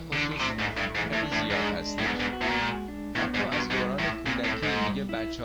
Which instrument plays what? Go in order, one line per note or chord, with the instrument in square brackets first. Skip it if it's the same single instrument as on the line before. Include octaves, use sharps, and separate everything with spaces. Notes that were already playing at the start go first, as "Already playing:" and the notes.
Already playing: [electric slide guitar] E3
[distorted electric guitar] D3 [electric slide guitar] D4
[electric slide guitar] A2 [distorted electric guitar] C3
[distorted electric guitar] G#2
[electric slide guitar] A3
[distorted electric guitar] G2
[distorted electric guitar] G#2 [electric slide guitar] E3
[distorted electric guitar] A2
[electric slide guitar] D4
[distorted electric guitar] A2
[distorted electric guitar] G#2 [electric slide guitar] G#3
[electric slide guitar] D4
[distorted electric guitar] A2
[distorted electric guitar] G#2 [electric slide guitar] B3
[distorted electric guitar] G#2
[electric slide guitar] F#4
[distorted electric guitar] A2
A#2
[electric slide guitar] G#3
D4
[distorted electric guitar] A2 [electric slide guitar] B3
[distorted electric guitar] G#2
[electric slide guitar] F#4
[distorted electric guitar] G2
[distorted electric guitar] G#2 [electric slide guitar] G3
[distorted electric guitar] A2 [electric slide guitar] E4
[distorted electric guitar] A#2 [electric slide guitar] C4
[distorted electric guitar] A2
[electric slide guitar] A4
[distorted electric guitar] G#2
[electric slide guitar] G3
E4